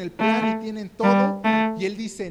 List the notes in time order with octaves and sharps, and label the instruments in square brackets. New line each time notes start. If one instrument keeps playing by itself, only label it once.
[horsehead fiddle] A3
G3
A3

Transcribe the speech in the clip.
el plan y tienen todo, y él dice,